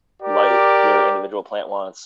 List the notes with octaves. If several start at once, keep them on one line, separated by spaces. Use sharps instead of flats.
G4 A#4 D5